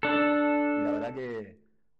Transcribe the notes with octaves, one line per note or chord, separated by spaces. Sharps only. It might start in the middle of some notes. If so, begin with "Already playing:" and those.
D4 A4